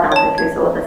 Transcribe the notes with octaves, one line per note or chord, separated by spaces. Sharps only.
C#5 A5
G#6